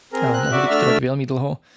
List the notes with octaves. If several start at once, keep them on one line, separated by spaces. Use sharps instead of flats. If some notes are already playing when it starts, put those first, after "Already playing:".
C4 G#4 A#4
F#6
F#4 D5 E5
A3 D4 E6 F6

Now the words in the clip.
Mohlo by to trvať veľmi dlho,